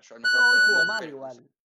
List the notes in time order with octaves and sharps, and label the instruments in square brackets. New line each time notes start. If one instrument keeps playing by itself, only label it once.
[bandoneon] F#6